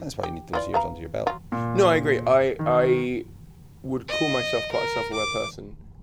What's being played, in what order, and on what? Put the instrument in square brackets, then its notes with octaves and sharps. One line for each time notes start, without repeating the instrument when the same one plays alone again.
[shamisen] G4
E3 F4 D5
B3 F5 A#5
F#3 F4
[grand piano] A#2
D#3
[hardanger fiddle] D#5
A#4
D6